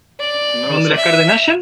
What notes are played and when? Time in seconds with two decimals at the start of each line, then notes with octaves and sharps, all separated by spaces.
0.20 D5
0.96 E5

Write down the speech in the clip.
No ¿Donde las Kardashian?